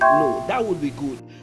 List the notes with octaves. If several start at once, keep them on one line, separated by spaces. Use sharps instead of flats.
E5 G5 C6 C#6 G6 G#6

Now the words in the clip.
No, that would be good.